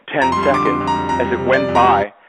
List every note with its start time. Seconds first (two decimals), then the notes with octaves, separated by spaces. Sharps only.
0.22 F2 A#5
0.32 C6
0.36 G3
0.43 C6
0.50 D3 D6
0.65 F2 C6
0.80 F2
0.87 A#5
0.95 G3
1.09 F2 A#5
1.24 G3
1.39 C3
1.53 F2 D5
1.68 F2
1.75 A#5
1.83 G3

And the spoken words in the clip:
10 seconds as it went by